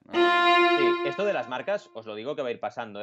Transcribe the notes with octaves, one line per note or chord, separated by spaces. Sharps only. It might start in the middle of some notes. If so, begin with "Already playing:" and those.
F4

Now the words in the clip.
¿no? Sí, esto de las marcas os lo digo que va a ir pasando.